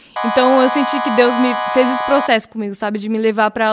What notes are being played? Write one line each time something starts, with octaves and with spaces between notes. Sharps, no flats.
D#5 F#5 G#5 B5 C6 D6